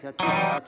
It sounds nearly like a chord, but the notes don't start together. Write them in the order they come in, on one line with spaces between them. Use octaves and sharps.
F#3 D#4 E3 G3